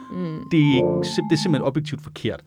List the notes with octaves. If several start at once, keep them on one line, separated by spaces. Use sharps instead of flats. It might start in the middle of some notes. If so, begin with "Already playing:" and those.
Already playing: C4
A3
F#2 D3 F3 A#3
G#3
A3